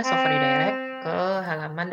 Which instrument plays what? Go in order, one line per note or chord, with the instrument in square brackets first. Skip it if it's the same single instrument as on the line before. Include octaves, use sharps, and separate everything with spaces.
[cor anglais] C4